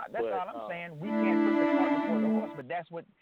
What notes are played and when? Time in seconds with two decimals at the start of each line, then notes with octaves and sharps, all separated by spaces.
1.05 A3 D4 E4
1.67 C#4
2.06 A3